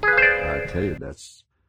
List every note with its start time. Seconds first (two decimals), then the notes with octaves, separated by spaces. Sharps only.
0.03 G#4
0.08 B4
0.13 F5
0.18 C5
0.22 D5